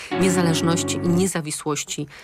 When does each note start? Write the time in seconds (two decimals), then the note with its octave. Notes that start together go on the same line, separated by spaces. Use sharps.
0.11 G2 D3 C#4 E4 F#4